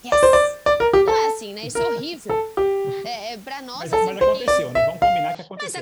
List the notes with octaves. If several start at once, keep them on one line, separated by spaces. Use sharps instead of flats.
D5
C5
D5
D5
A#4
G4
A4
A#4
A4
G4
A4
C5
D5
E5
F5